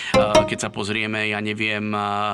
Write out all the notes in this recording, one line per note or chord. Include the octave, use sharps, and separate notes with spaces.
C4
D#4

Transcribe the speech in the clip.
uh, keď sa pozrieme, ja neviem,